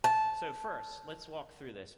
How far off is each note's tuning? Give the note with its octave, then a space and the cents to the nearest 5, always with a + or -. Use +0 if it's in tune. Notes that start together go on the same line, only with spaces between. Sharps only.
A5 -10